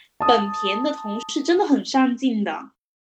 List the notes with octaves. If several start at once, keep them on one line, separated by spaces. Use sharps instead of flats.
A5 D#6